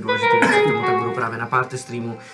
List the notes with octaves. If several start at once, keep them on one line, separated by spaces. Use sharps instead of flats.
B4
A#4
G#4
F#4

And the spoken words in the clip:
důležité věci k tomu, tak budou právě na party streamu,